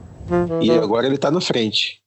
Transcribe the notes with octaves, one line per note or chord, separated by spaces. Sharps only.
F3
E3
E3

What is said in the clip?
e agora ele está na frente.